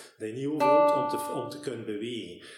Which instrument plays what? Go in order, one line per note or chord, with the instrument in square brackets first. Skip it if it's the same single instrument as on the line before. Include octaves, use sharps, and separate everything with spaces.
[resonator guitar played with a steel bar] D4